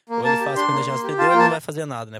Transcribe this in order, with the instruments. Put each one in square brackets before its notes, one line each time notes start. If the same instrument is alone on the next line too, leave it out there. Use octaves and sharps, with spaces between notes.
[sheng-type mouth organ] A#3
A#3 A5
G4
D4 C6
A#3
A#3
G4
F4 A5
G5
A#3
A5